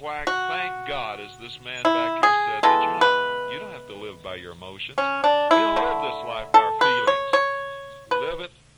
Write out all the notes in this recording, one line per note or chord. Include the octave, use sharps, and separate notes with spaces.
F#4
E4
G#4
E3 G#3 B3 A4
B4
C#4
D4
E4
D3 A3
A4
B4
C#5
C#5
B4